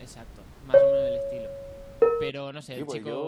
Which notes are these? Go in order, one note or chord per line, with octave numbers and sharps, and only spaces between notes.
C#5
A#4